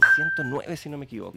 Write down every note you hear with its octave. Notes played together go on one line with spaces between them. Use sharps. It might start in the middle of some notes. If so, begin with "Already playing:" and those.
G6